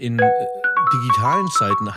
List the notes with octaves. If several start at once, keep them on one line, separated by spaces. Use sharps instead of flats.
B4 F#5 G#6
F#6
C#6
E6
C#6
B5
C#6
E6
C#6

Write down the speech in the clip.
in äh, digitalen Zeiten